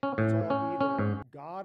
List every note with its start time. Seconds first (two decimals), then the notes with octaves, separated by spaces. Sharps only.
0.03 C#4
0.18 A2
0.50 C#4
0.81 C#4
0.99 G#2